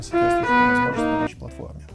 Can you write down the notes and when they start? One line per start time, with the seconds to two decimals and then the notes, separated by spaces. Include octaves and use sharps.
0.13 F4
0.46 B3 B4
0.94 A#3 D#4